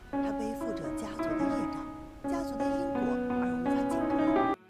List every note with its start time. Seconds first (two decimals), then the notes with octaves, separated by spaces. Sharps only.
0.13 C#4
0.61 E4
0.84 D#4
1.19 E4
1.29 D#4
1.40 C#4
1.50 D#4
2.24 C#4
2.60 C#4
2.95 B3
3.30 B3
3.66 C#4
3.91 E4
4.01 D#4
4.10 C#4
4.19 D#4
4.27 E4
4.36 G4